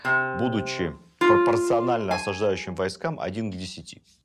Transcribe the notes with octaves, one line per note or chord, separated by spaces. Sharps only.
C3
F4
G#5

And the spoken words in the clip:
будучи пропорционально осаждающим войскам 1 к 10.